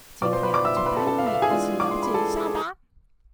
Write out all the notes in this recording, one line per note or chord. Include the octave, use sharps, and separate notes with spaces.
B2 B3 F4 D5 D6
C5 C6
B4 B5
D5 D6
E5 E6
C6
B4 B5
A4 A5
A4 A5
F5
E5
F5
G#4 G#5
E3 G#3 B3 D4 F4
D6
C6
B5
A4 A5